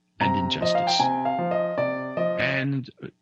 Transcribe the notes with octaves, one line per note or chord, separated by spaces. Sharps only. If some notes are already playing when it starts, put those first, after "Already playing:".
C3 A#5
F3 D#5
F5
G5
C3 G#5
F5
F3
D#5
C3 D5
F3 D#5